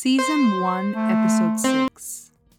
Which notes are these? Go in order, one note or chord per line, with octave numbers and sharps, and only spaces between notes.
C5
A3
C4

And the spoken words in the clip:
Season 1, Episode 6